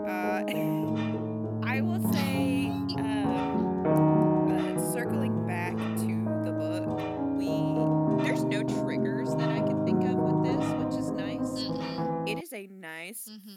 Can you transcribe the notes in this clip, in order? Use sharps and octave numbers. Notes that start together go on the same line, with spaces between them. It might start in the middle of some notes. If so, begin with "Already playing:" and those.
Already playing: G#3 D#4
G#3
D#3
A2
A2
A2
A2
F#2
C#3
C#3
C#3
E2
F#3
D#3
F#3
D#4
E3
A2
E3
A2
A2
D#4
D#4
E2
C#4
D#3
D#3
C3
C3
C#2
C3
D#3
G#2
F#3
D#3
A1
C4
A1
C4
E3
E3